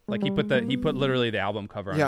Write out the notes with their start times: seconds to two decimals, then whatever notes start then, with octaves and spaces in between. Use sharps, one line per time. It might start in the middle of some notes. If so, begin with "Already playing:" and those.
0.08 G#3
0.22 G3
0.38 G#3
0.53 G3 A#3
0.68 B3
0.84 G3